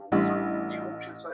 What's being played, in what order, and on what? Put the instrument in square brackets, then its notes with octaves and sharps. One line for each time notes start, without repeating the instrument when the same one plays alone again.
[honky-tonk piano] A1 [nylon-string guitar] G3 D4 E4